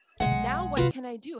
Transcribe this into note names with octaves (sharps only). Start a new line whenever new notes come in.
B2 D3 G#3 F#5
B1
C3 G#3 F4 F#4 B4